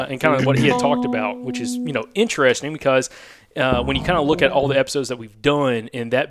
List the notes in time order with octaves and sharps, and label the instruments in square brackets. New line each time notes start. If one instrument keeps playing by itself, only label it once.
[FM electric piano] C3
B3
[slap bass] C#2
G#1
F#3
F3
F#3
C3